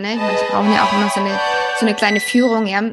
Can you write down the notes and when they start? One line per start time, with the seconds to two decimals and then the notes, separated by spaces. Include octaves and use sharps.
0.16 G#4 B4 D#5 A5
0.63 C#5 E5 G5 G#5 B5 D#6
1.29 B4 C#5 D5 F#5 A5 G6
2.00 B6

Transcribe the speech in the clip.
Ne? Manche brauchen ja auch immer so eine, so eine kleine Führung, ja.